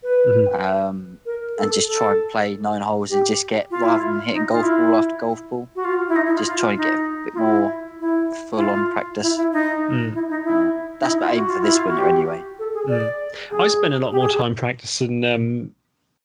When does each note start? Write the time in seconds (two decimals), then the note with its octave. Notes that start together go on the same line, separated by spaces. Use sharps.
0.03 B4
1.26 A#4
1.56 A4
1.87 A4
3.10 G4
3.71 F4
3.83 E4
3.96 F4
4.32 D#4
4.52 F4
4.63 E4
5.76 F#4
5.85 F4
6.09 E4
6.16 D#4
6.26 E4
6.35 F4
6.46 F4
6.77 D#4
7.34 F4
7.39 E4
8.00 E4
8.56 E4
8.61 F4
9.23 E4
9.37 E4
9.53 D#4
10.14 E4
10.29 D#4
10.44 E4
11.01 D#4
11.06 E4
11.21 F4
11.36 F#4
11.50 F4
11.62 E4
11.75 F4
11.88 F#4
11.98 G4
12.59 A4
12.74 G#4
12.89 D5
13.51 G#4
14.12 G4
14.20 G#4